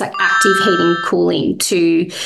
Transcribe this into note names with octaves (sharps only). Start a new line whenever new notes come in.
D6 E6 G6 A6